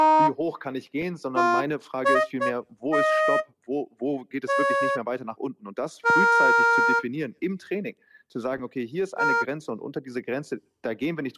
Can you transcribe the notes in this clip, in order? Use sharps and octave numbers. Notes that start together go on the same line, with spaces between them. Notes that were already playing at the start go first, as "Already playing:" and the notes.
Already playing: D#4
F4
C#5
D#5
C#5
D#5
C#5
A#4
A#4